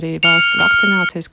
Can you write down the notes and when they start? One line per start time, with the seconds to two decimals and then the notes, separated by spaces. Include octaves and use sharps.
0.23 F6 C#7 F7
0.59 F6 C#7 F7